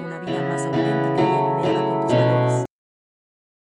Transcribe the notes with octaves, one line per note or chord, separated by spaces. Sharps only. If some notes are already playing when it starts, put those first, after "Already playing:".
Already playing: B3 F#4 C#5
C#3 E3 B3 E4
C#3 E3 B3 E4
F#3 A3 E4
F#3 A3 E4
B2 A3 C#4